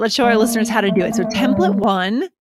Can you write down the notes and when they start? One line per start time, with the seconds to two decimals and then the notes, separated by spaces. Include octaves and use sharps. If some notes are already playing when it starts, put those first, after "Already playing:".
0.24 G#3
0.32 A3
0.40 A#3
0.88 A3
1.01 A3
1.12 A#3
1.24 A3
1.36 G3
1.44 G#3
1.52 G3